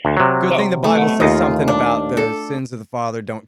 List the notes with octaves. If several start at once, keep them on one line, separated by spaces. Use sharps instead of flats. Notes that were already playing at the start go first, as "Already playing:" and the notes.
D2
C3 F#3
A3
D#2 F4 D#5
D4
A4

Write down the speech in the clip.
Good so, thing the Bible uh, says something about the sins of the father don't